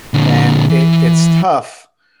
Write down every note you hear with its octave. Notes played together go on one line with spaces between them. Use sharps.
A#2 D3
E3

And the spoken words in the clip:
And it, it's tough